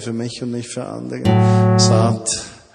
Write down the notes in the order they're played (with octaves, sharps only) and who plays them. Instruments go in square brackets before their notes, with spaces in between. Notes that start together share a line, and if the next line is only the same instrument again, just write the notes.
[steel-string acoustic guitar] A2 [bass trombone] F#3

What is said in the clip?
für mich und nicht für andere. Saat